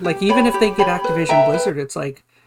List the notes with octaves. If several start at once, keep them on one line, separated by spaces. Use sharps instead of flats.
G4
C#5 G5 B5
G4
C#5 G5 B5
B4
E5 G5 A#5
B4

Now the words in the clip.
Like even if they get Activision Blizzard, it's like,